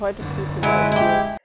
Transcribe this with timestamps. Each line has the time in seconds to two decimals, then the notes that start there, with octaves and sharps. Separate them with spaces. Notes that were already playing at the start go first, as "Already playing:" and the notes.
0.21 F#2 D3
0.63 F#3 G#3 E4
0.92 E4 G4